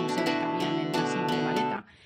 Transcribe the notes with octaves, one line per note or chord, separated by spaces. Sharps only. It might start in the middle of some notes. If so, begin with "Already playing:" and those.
Already playing: B2 A3 B3 F#4
D4
E4
B2 B3 D4 F#4
D3 A3
B2 A3 D4 F#4
D3 B3
A4